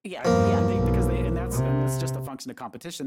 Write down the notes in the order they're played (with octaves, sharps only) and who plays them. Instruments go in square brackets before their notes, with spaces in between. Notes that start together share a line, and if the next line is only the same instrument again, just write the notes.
[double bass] E2 G2 [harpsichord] F3 A#3
[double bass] B1
C3